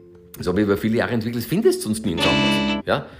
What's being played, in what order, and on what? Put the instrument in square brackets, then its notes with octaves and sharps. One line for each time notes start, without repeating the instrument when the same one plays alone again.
[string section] C#2 [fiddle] D4 E4